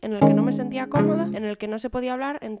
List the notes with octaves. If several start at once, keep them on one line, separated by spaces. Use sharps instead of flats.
D#3 G#3 C#4
C#3 F3 G#3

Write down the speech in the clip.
en el que no me sentía cómoda, en el que no se podía hablar, en,